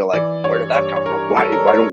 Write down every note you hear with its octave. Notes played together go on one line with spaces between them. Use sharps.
E3 D5
G2 C#5
G2 C#5
C#5
G2 A#4
G3 A4
A#4
C#5